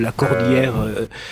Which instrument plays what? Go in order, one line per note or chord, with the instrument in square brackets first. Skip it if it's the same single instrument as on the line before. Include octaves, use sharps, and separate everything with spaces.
[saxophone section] F#2